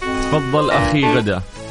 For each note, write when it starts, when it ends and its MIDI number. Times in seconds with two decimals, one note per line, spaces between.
0.02 0.38 41
0.02 0.58 66
0.56 0.69 72
0.70 0.96 43
0.70 0.91 46
1.03 1.18 57
1.03 1.17 62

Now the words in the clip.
تفضل أخي غدا.